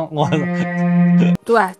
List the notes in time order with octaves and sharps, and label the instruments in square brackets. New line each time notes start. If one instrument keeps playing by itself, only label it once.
[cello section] F3